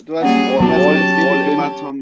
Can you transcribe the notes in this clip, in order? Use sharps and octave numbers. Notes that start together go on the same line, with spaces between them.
F#3 G3 A#3 C#4 G#4 F#5
F#3 B3 C#4 F#4 G4 A5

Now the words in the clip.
Du hast, du all- hast all- alles richtig all in. gemacht, Tom.